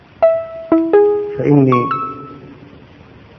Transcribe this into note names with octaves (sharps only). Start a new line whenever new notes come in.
E5
E4
G#4
C#6
E6